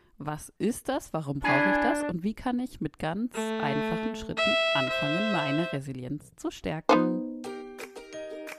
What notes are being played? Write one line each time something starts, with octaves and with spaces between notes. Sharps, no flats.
D4 E4 G#4 G#5
A3
E5
C5 E5
B3 D#4 C5